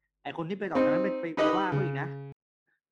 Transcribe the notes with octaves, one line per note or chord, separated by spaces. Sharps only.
C4 D#4
D#4 G4 B4 D#5
C#3